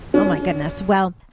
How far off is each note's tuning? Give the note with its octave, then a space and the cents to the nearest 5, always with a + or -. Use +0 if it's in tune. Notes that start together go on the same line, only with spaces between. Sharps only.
C#4 +40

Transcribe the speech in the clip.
Oh my goodness. Well,